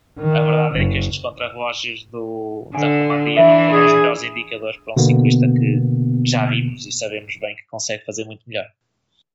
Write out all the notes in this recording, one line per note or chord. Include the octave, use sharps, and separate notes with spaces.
D#3
F#1
D3 G#5
E3 D4 E5
G#4
B2 D3 A#3 B3